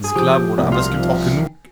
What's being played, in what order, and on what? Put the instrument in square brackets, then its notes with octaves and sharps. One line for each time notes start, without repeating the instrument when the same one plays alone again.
[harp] G#4
[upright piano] F3 [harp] G4
[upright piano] C2
[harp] F4
[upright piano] F3